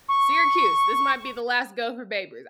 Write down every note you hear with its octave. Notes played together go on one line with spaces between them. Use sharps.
C#6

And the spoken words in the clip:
Syracuse, this might be the last go for Babers.